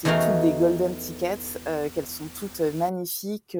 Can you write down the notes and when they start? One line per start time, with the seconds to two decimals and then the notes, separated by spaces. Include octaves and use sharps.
0.05 E2 E3 A3 D#4 F#4 F5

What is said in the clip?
toutes des golden tickets, qu'elles sont toutes magnifiques.